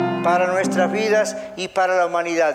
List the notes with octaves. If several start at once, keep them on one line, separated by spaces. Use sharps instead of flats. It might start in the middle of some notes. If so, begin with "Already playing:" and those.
Already playing: C2 C3 F3 F4
G3 C4